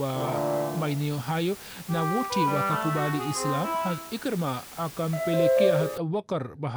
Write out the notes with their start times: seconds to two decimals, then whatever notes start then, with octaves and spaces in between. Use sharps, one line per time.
0.15 A#2 D3 E3 A3
1.89 G4
2.30 B4
2.46 G3
2.71 A3
2.96 F#4
3.19 G#4
3.35 C4
3.64 E4
5.13 E5
5.33 C5
5.57 D5
5.81 G#4